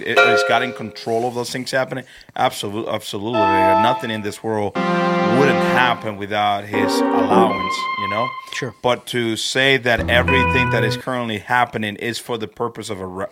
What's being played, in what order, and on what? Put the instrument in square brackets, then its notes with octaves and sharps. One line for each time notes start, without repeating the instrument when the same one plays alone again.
[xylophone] G#4 C5 F5 F6 F#6 D7
[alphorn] E4 [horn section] E5 A5
[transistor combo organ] F3 G3 C4
B3 C#4 G4 A#4
F#3 G3 A#3 C4 D4 F#4
C6
[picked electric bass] F2 E3
[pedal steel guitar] B4
[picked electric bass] B2